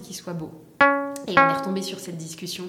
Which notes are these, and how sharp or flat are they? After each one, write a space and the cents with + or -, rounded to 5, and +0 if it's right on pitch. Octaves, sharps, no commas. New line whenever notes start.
C#4 +20
C#4 -25